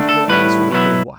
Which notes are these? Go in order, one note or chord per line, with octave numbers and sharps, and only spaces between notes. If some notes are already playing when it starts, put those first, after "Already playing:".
Already playing: D3 A3 D4
A4
A2 G3 B3 E4 B4
B2 F#3 B3 E4